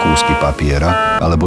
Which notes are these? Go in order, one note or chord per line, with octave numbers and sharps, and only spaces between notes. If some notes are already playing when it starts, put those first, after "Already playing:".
Already playing: A#3
A3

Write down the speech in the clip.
kúsky papiera alebo